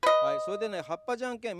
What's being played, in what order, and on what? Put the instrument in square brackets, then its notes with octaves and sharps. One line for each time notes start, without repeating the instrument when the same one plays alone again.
[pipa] B4 D#5